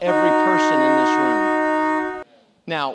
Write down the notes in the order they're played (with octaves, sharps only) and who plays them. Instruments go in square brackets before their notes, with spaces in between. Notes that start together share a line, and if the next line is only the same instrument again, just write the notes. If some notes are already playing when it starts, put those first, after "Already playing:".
[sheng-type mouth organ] D#4 F#4